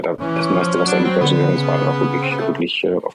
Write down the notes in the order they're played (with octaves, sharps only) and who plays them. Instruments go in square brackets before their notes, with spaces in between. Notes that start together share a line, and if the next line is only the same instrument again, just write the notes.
[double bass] E3 [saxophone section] C#4
[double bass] F3
[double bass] F#3 [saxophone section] D4
[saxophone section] B3
C4
[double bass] D3 [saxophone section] B3
[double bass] C#3
[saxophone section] C4
B3
A3